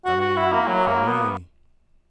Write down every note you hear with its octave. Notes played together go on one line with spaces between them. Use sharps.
F#4
F#4
E4
A#3
F#3
A#3
B3